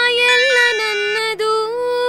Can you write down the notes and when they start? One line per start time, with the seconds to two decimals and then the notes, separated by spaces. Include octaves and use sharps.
0.18 D7
0.29 A6
0.39 F7
0.50 F#6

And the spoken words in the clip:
ಎಲ್ಲ ನನ್ನದು